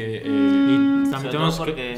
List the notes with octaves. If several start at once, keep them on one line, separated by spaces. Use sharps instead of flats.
C#4